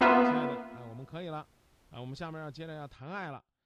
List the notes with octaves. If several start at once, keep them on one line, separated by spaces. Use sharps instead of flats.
A#3 B3 F4 B4 E5